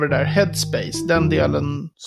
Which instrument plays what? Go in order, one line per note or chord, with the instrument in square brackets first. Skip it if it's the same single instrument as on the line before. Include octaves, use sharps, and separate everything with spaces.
[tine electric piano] G1 G#2 [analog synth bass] D#3
[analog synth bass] E4
[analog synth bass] F2 [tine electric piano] D#3 F#3 F4
[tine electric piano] A2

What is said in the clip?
det där headspace. Den delen